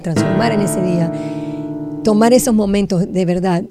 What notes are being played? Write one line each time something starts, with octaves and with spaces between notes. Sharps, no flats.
A#2 D3 D#3 A3 E4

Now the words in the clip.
transformar en ese día, tomar esos momentos de verdad.